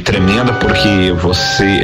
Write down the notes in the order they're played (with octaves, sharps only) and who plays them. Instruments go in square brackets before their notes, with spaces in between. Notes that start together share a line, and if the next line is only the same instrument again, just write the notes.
[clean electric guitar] C#3 [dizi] G4 [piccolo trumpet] F#5
[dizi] C#5
[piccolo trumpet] G5